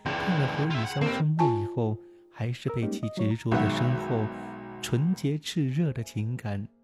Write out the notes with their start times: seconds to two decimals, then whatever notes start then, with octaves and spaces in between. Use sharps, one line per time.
0.06 C#2 E3 D4
0.71 F4 E5
0.85 F#5
1.01 F1 A#3 C4
1.39 F4 G#5 A5
2.68 A#4 E6
2.82 G3 G#3 A#3 C#4 D#4 G4
3.03 D#5
3.17 F#3 E4 C#5
3.51 B1 D#3 G#3 F#4 E5 F#5